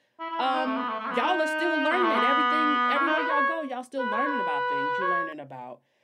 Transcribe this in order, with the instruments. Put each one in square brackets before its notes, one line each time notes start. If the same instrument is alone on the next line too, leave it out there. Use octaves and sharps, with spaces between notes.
[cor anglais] E4
E4
C#4
D#4
A3
B3
A3
A3
C#4
B3
D#4
B3
A3
B3
C#4
D#4
B4
C#5
B4
C#5
B4
C#5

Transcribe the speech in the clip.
Um, y'all are still learning everything everywhere y'all go. Y'all still learning about things. You're learning about